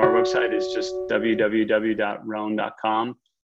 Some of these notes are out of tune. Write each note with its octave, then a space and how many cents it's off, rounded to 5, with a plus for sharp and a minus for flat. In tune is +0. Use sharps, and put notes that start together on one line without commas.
F#4 +0 D5 -45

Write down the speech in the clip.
our website is just www.rhone.com.